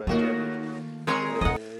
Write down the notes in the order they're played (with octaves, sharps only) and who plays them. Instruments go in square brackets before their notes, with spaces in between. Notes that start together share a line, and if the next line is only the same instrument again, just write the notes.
[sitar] D#2 F#4 [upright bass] D#3 [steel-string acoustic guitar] A3 A#3 F4
[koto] G#3 C4 C#5 [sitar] G#4 A#4
[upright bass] F1 E2 [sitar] E3 [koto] D#5 F#5